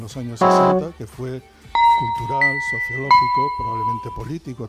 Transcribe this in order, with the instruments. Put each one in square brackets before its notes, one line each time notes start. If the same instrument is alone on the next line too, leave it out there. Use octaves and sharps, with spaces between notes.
[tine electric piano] F#3 F#4 C#5 [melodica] G#3 C4 E4
[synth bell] A#5
B6
B5